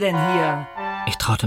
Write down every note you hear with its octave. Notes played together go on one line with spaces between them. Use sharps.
F4 C#5 F#5 A#5 B5
G3 A5